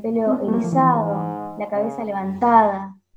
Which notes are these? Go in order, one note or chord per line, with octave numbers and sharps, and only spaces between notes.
A2
C4
B3
A3
A#3
F3
E3
G#2
C#3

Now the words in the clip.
pelo erizado, la cabeza levantada,